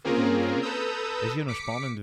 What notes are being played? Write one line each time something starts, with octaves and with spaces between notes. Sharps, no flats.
A#3 C4 C#4 F4 G#4 A#4
A4 B4 A#5 D#6 E6 G6
D6 B6 C#7